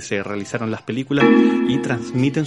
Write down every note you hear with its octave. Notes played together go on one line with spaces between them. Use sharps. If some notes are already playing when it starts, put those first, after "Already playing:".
A3 A#3 C4 D#4 F4 A#4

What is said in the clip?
se realizaron las películas y transmiten